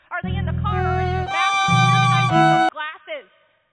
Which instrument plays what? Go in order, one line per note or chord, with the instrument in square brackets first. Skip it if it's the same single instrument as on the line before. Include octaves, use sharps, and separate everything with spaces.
[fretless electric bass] E1 F#3
[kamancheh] F#4
G5 D6
[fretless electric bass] B2 D#3 F3
[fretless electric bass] D#3 A3 [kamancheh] E4 F#5